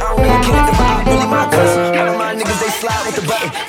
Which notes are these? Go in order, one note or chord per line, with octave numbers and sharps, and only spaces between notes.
C4
B3
D4
B3
C4
D4
D#3
F3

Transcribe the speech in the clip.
I don't even care if my op really my cousin. All of my niggas they slide with the button.